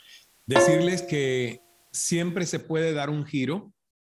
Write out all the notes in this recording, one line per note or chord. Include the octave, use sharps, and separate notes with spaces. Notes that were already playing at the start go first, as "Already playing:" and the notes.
F4 C#5